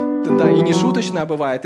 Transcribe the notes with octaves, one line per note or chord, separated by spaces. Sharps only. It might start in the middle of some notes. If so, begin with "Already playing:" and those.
Already playing: B3 D4
G3 B3
E3 G3
E3
F#3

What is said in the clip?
да, и не шуточная бывает.